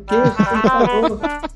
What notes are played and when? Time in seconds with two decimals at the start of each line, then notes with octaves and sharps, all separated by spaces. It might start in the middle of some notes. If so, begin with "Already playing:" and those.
0.09 G3
0.37 A3
0.46 G3
0.55 A3
0.66 C4
0.85 B3
1.22 D4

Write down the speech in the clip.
que, que você me falou.